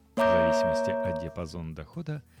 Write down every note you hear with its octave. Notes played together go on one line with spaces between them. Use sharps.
A#3 C#5 E5 A#5 D6 G6